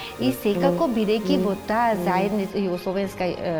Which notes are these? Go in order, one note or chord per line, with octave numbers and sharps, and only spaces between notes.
B2
F3
F#3
F3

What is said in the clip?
и секако бидејќи во таа заедница југословенска